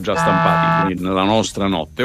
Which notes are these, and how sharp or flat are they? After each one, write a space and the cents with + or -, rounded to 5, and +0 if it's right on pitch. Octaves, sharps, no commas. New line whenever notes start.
E3 +0 A5 -30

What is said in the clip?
già stampati, quindi nella nostra notte.